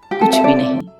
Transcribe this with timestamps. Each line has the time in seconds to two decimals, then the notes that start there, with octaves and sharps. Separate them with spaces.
0.11 G4
0.20 C4 A4
0.33 E5
0.38 C4
0.44 D5
0.56 C4